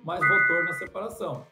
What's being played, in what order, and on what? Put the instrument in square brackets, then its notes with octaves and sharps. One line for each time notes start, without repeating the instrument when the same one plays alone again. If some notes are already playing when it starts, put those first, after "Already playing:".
[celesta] D#6 F#6 B6 C7